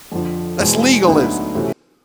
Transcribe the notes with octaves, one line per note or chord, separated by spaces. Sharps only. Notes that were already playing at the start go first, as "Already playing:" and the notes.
F2 D3 F3
E2 B2 G#3 C4
D2 D3 F#3 B3 D#4
C3 E3 A3 C#4 F#4